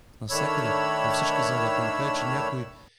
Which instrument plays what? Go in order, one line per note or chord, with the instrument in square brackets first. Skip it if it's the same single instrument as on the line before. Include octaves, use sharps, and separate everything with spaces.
[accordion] D#3 A3 D4 C#5 B5 E6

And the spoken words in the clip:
Навсякъде, във всички зали. Ако ми каже, че някой